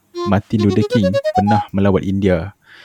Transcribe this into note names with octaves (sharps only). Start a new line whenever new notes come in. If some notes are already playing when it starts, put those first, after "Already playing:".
F4
F4
F#4
G#4
B4
C#5
C#5
D#5
F#5
G#5